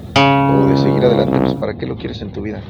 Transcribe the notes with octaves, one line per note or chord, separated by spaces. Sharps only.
C#3
C#2
C2